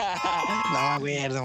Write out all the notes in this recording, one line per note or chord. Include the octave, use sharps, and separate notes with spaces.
G#5 A#5 C6 E6 C7
A5 B5 C#6 C7 D#7
A5 A#5 E6 G#6
C#6 D#6 E6
G#5 A5 B5 G6 C7 C#7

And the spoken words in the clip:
No me acuerdo.